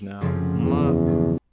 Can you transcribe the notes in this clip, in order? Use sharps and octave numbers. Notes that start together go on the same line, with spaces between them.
F#2 C#3 F3 A3 C4
E2
G2 D#3 F#3 A3 D4